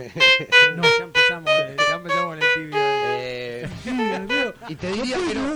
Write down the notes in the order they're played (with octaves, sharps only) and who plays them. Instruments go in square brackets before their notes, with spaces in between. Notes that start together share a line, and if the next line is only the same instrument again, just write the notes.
[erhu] C5
B4
A#4
B4
D#5
D5
C#5
B4
G#4
A4
B4